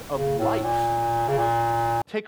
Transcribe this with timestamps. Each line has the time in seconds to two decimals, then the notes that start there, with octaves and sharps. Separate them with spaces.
0.14 C#3
0.38 A2
0.63 A#2
1.28 C#3
1.38 A#2